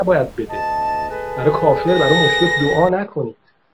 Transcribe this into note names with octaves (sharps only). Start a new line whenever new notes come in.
D2 D#5 A5
G#4 A4 B4
A#6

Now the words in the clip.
نباید بده. برای کافر برای مشرک دعا نکنید.